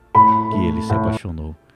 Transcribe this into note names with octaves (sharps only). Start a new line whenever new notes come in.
A2 B5
A3
A2